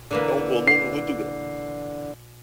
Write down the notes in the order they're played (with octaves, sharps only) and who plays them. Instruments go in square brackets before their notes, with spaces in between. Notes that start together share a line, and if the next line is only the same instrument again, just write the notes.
[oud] D3 E3 A#3
[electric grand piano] C7